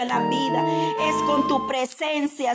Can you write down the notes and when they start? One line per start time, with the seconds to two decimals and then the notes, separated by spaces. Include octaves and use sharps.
0.12 D#3 G3 A#3 A4 A#5
0.48 D#3 E4
0.98 G#1 D#3 A3 C6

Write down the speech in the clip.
en la vida. Es con tu presencia,